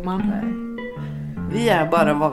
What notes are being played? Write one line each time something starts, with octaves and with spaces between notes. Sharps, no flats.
G#3
A#3
B4
D2
F2
D3
E5
G#3
D4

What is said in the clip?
man? Nej. Vi är bara vad